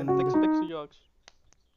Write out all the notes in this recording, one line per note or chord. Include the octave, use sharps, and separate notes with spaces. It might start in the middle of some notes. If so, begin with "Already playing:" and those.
F#4
D#4